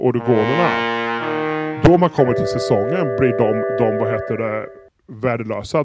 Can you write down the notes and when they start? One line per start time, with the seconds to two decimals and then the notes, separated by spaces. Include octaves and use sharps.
0.18 A#2
1.20 D#3
2.18 G4 B4 C#5 D5 E5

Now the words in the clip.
oregonerna, då man kommer till säsongen blir de, de vad heter det, värdelösa.